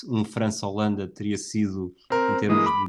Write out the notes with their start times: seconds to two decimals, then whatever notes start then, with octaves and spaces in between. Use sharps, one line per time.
2.10 C4 A#4 C5
2.49 E3 G#3 A#3 D#6
2.66 B5 D6